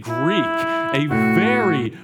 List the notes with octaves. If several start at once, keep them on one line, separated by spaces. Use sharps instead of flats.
E4
A2 A3 F#4
F#4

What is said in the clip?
Greek, a very